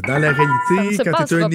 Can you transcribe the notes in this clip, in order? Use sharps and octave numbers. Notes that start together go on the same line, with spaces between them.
C#7
A6
F6
B5